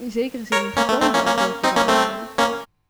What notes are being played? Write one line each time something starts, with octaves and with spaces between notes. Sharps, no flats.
A#4 C#5
A#3 C#4
A3
A3 C4
A#3 C#4
A#3 C#4
A#3 C#4
C4 D#4
A#3 C#4
A3 C4
A#3 C#4